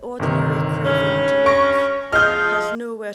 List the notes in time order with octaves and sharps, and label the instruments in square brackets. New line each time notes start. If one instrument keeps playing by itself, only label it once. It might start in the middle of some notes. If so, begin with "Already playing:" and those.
[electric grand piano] G1 C3 D#3
[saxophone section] G2 C#4
[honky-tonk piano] C#6 [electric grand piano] A#6 D7
[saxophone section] F3 G#3 F4 [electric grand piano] D#5 D#6 [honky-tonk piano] F6 G6